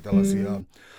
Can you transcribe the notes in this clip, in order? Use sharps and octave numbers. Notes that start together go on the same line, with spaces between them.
G3